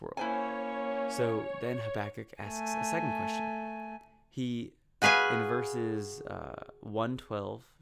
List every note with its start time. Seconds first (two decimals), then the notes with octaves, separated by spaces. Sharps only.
0.17 A#3 C#4 E4 C5 C#5 G#5
2.43 A3 G#5
5.02 F#4 G#4 B4 F5 G#5